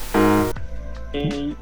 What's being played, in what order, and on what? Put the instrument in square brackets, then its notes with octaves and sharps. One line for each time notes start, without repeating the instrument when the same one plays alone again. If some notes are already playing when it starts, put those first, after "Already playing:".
[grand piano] G#2 [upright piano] F#4 A#4